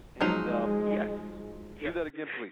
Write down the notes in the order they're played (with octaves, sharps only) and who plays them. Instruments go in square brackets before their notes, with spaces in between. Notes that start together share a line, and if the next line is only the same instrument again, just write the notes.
[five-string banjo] F3 F#3 D#4 [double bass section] G#3